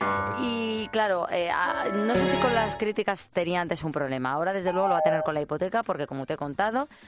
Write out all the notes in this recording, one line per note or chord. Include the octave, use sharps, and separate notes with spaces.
G2
C#4 E4 D5
D1 F#3 G#4 G#5 A#5
A5
G5
D#5
C#5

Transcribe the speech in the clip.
Correcto. Y claro, eh, no sé si con las críticas tenía antes un problema. Ahora, desde luego, lo va a tener con la hipoteca porque, como te he contado,